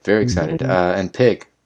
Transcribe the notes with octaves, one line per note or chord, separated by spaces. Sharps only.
B2
F2
D#3
E3
C3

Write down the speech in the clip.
Very excited. Uh, and Pig.